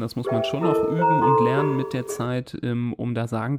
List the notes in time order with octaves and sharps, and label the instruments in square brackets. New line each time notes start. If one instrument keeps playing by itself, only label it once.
[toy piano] G4 G#4 B4 D5 E5 G5
E4 A4 A#4 D#5 A5
C5 A#5
D#4 F4 A4 A#5 C6
G4 G#4 D5 B5
G#4 D5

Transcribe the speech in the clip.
Das muss man schon noch üben und lernen mit der Zeit, ähm, um da sagen